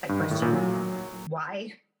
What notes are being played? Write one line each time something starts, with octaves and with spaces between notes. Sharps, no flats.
G2
D#3
A2
A#2
F#3